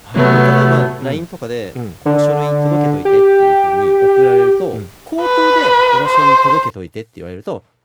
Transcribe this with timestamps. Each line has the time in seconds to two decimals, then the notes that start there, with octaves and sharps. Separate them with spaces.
0.16 C3 F#3 A3 B3
2.06 D3
3.05 G4
5.21 B4
6.06 C5